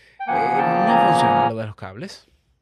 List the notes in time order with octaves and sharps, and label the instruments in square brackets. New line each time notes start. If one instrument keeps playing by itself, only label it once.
[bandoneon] G5
E2 C#3 F3 A#3 F#5 G#5
G5 A5
G#5 A#5
G#5 A#5